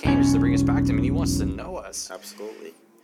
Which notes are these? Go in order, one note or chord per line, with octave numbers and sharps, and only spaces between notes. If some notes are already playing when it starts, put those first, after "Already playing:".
E1 B1 C#4